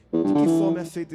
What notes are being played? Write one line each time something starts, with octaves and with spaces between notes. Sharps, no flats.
E2
G2
D3
E3